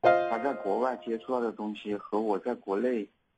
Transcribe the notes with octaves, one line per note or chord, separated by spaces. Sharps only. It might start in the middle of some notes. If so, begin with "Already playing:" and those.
F4 C5 D#5 F5